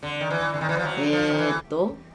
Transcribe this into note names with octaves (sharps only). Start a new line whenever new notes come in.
D3
D#3
E3
D3
D#3
E3
F3
F#3
F3
D#3
E3